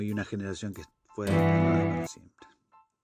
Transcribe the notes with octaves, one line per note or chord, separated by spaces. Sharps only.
G2 E3 B3